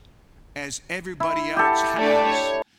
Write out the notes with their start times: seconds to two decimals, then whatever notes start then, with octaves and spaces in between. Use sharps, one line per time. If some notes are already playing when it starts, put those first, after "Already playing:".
1.20 E4
1.57 G4 A4
1.97 A3 D4 D5
2.28 C#5